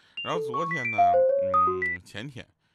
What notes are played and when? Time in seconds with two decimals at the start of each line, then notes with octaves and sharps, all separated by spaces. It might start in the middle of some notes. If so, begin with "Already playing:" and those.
0.17 F7
0.35 A4
0.54 C#6
0.71 B6
0.85 D7
0.98 F5
1.14 C5
1.29 C#5
1.54 D#6
1.67 F#4
1.82 B6